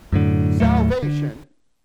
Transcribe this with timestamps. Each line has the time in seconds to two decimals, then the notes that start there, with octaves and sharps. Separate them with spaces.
0.12 F#2 A2 D3
0.60 D#2 A2 F#3 A3
1.02 D3